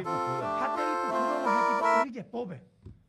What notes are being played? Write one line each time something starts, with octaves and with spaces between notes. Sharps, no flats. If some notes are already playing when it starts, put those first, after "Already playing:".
C4 F4 A4
A3 D4 G4
F4 A4 C5
A3 C4 F4 C5
E4 A#4 D5
A3 E4 A#4 E5